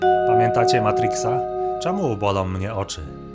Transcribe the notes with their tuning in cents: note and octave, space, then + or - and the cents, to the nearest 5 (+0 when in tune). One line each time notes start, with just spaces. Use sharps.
F#4 +0 D#5 +0 F#5 -20